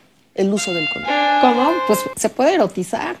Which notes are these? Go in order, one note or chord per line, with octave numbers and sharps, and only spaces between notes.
F5
D4 G#5
C5